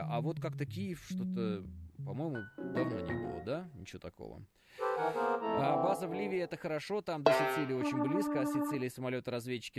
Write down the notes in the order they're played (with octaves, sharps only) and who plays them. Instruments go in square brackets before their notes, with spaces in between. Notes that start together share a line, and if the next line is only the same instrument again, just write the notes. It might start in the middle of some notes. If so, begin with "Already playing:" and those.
[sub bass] D#3
C#3
G#2
F#1
F#3
E2
C#3
[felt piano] F#6
C3 F#3 C#4
D#1 E3 D#4 E4 C#6 A#6
C4 A4 C#5
B1 A#2 F4 A#6
F#4 F5
[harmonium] G4 A4 B4 C5
D#3 E3 A#4 F#5 G#5
A#3 B3 G#4 A#4 C5
F2 A3 E4 A4 A#5
D3 E3 C4
G2 D3
[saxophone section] C3 [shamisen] E5
[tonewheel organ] D4